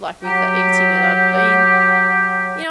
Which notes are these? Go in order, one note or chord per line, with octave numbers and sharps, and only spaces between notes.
F#3 G4